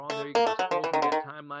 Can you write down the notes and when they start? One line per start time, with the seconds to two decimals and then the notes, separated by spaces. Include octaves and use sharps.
0.10 A3
0.35 A#3
0.47 A3
0.59 F#3
0.71 F3
0.84 E3
0.93 D#3
1.02 D3
1.12 D#3